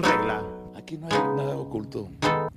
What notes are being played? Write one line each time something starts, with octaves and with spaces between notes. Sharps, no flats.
F#3 B3 D#4 F#4 A4
C#3 G#3 B3 D#4
D#3 G#3 B3 D#4 A4